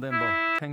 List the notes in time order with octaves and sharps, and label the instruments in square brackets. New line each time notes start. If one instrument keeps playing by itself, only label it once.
[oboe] E4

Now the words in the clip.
덴버, Take